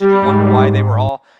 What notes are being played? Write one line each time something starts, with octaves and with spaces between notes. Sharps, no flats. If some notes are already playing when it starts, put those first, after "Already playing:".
Already playing: G3
G#2